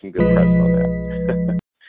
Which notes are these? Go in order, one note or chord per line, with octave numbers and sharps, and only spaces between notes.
B1 F3 G#3 B4 D#5 B6